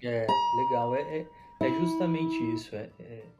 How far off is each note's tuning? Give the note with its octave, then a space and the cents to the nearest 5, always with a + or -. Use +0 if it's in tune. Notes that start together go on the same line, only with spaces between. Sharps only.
A#5 +35
E4 -25